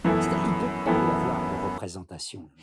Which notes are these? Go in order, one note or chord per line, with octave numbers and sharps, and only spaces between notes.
F#2 E3 B3 E4 A4
F#2 E3 B3 E4 A4